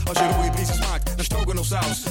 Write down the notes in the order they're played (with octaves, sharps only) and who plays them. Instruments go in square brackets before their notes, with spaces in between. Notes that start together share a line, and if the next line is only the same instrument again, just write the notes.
[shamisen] F3 F#5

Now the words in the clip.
Als je rode briesen smaakt, dan stroken of saus.